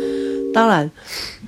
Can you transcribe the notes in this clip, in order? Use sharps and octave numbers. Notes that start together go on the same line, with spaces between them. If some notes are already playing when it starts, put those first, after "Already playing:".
Already playing: C#4 G4 A#4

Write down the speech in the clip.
当然，